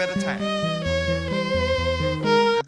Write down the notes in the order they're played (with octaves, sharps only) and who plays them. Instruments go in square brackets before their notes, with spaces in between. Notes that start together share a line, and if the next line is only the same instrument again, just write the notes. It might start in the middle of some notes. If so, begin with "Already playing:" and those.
Already playing: [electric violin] C#5
[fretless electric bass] G3
[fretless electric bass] G3 [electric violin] D#5
[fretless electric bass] E3
[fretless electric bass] E2 [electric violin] C#5
[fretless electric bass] E3
[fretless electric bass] G3 [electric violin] C5
[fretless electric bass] E2
E2
D#3
[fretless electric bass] G#3 [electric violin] A#4